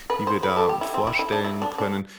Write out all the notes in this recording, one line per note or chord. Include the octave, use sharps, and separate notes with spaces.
B4
C5
B4
A4
G4
E4
C4
E4
E4
D4
E4
D4
D4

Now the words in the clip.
die wir da vorstellen können.